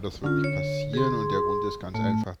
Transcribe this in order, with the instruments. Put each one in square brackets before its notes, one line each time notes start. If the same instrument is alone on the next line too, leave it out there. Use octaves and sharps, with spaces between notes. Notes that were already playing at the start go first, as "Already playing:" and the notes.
[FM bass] D3 [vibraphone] C#4 F4
[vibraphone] C#5
G#4 C6
[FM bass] A2 [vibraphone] A3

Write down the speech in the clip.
das wird nicht passieren und der Grund ist ganz einfach